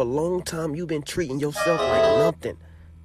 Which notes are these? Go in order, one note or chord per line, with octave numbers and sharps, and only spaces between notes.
D5 D#5 F5 G#5
E2 C4 E5 D#6
A2 C3
A3 D#4 E4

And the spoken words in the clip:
a long time, you've been treating yourself like nothing.